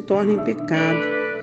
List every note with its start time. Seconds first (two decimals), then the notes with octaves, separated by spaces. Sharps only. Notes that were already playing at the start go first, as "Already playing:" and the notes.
0.13 B2 D#3
0.74 A3 D4 A4 B4 D5